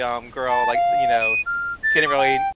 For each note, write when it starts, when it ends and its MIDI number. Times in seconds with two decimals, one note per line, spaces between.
0.48 0.71 81
0.74 1.16 77
1.21 1.41 99
1.46 1.73 89
1.83 2.04 93
2.06 2.13 86
2.18 2.49 79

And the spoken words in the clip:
um girl, like you know, didn't really